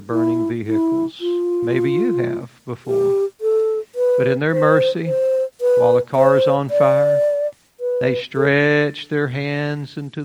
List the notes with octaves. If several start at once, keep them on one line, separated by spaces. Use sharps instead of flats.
E4
E4
F4
G4
A4
B4
C5
C5
B4
C5
D5
B4
A4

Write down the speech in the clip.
burning vehicles Maybe you have before. But in their mercy, while the car is on fire, they stretch their hands into